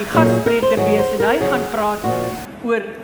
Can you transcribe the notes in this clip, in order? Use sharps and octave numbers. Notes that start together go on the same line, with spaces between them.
A#2 F#3 G#4
A#4
G#4
A#4
C5
G#2 D#3 F#3 G#4
C5
A#4
F2 C#3 F#3 G#4
A#2 F3 F#4